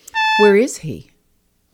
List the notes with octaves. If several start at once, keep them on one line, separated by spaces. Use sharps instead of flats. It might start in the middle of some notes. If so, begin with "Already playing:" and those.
A5